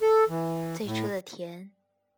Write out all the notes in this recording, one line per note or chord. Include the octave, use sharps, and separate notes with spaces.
A4
E3
A2